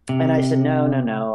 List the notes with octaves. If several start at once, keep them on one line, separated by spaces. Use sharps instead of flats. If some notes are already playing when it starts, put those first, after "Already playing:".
C3